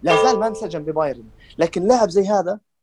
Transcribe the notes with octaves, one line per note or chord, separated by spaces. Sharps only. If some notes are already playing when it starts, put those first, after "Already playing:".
A4 C5 D#5 G5 B5 D6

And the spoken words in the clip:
لا زال ما انسجم ببايرن. لكن لاعب زي هذا